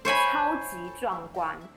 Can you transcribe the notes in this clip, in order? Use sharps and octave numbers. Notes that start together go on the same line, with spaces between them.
C5 C#5 G#5 B5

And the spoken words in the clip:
超级壮观，